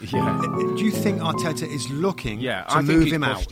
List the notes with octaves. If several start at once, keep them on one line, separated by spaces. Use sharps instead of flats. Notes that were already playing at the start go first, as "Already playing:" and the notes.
C3 E3 G#3 A5
D6
D#6
D6
B2 F#3 A3 C#6
A2 E3 G#3
B2 C6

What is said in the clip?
yeah. Do you think Arteta is looking Yeah, to I think move he's him out?